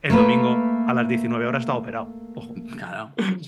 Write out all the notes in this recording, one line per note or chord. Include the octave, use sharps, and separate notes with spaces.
A3 A#3 A#4 B4